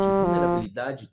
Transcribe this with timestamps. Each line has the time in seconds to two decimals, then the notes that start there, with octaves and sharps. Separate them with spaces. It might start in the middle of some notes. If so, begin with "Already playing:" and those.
Already playing: G3
0.25 F3